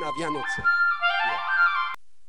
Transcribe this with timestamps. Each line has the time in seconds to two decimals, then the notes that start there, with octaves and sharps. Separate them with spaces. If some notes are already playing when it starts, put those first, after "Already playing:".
Already playing: C6
0.35 G5
0.44 A6
0.63 F6
0.91 D6
1.01 F5
1.10 G5
1.20 A5
1.29 C6
1.38 D6
1.48 G6
1.57 F6
1.66 D6
1.75 C6